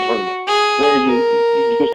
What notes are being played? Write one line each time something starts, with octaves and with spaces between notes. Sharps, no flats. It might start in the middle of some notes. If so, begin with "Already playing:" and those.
Already playing: F#4
G#4
A#4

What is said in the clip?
tournament where you you just